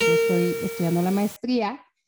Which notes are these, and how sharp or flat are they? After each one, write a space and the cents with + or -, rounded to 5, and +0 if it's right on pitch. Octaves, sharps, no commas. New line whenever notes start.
A#4 -25